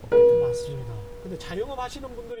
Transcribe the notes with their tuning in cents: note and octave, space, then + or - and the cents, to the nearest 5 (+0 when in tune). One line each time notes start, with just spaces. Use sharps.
B4 -45